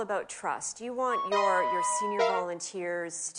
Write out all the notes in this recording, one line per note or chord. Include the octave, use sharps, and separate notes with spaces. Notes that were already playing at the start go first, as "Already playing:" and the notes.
C#6
D#5 B5 C6
A#4 E5 F5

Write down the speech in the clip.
about trust. You want your, your senior volunteers